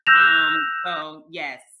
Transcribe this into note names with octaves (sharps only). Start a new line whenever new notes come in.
E6 F#6 G6 A#6 E7 F7